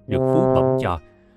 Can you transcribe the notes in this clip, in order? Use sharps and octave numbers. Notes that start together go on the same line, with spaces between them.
C3